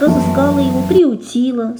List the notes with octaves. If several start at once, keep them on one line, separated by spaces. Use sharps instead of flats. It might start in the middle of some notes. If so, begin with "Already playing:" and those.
F#2 E3 A3 A4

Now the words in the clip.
разыскало его, приутило,